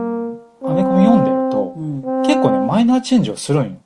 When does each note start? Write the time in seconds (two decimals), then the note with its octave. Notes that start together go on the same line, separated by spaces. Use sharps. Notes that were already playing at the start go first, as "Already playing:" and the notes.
Already playing: A#3
0.63 C4
2.05 C4